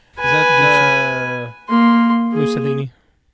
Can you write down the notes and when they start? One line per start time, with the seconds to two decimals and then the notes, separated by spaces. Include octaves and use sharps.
0.19 B4 G#5
1.69 A#3 C6
2.33 G#4